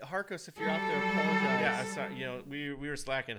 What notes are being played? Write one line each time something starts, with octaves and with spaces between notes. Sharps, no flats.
F#3 G3 A4